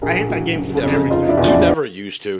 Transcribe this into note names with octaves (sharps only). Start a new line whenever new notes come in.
A#1 G#4 A#4
A2 F#3
F#1
F2 C#3
F1 D#4 F4
D4 E4
E2 B2 F4
D4 E4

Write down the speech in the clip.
I hate that game for Never- everything. You never used to.